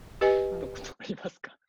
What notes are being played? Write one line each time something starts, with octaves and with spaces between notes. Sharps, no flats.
G4 B4 D#5 G#5